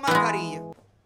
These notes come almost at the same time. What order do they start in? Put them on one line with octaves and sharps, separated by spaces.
E3 B3 G#3